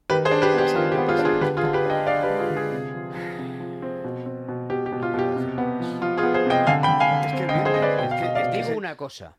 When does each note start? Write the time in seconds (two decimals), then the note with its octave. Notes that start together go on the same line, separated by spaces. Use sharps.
0.10 D#3 G4 B4
0.25 G#4 C5
0.31 D4
0.42 G4 B4
0.54 B3 G4
0.75 D#3 F4
0.92 G4
0.98 B3
1.08 F4 G#4
1.19 D4
1.25 F4 G#4
1.41 D3 G4 B4
1.57 F4 G#4
1.63 D3
1.73 G4 B4
1.85 D4 D#5 G5
2.07 D4 D5 F5
2.23 G4 B4
2.29 G#3
2.39 F4 G#4
2.50 D3
2.56 F4 G#4
2.72 C3
2.94 F3
3.16 F3
3.39 C3
3.60 F3
3.82 C4
4.05 B2
4.26 C4
4.49 B2
4.70 B2 G4
4.86 G4
4.92 B2
5.03 F4
5.14 B2 G4
5.36 C3
5.58 B3
5.80 F3
6.02 F3 F4
6.17 F4 G#4
6.23 B3
6.34 G#4 C5
6.46 C3 D#5 G5
6.67 D3 F5 G#5
6.83 G5 B5
6.89 D3
7.00 F5 G#5
7.11 D3
7.33 C4
7.49 D#5 G5
7.55 D3
7.65 G#4 C5
7.74 C4 D#5
7.82 B4 D5
7.98 B2 G5
8.11 F5
8.20 B2 D#5
8.35 D5 F5
8.42 B2